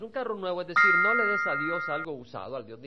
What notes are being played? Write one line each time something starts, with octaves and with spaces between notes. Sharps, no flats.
D#6 F6 A#6 C7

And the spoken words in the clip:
Un carro nuevo, es decir, no le des a Dios algo usado, al Dios de